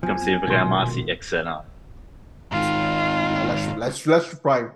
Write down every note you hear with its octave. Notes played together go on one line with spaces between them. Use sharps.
F2 F3 F#3 B3 G#5
B1 A#2 D#3 G#3 F4 C6
G#2 D#3 F4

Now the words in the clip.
Comme c'est vraiment, c'est excellent. Là, là, je suis, là, je suis, là, je suis prime.